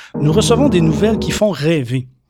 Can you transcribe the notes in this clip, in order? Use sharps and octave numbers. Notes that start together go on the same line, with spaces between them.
D#3 G#3 A#3
D#2
F#3 A3 B3
D#2
B2 G#3 A#3
C#2
F#3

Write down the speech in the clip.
nous recevons des nouvelles qui font rêver.